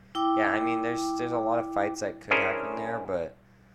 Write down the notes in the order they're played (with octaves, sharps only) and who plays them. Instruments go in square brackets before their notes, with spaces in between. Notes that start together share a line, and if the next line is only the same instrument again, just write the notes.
[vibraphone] E4 G5 D6
[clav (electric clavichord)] C#4 D4 E4 G#4 A#4 C5